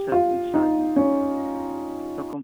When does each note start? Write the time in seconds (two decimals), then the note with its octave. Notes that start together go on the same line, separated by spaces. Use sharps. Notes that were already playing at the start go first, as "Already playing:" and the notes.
Already playing: G4
0.12 F4
0.54 D#4
0.96 C#4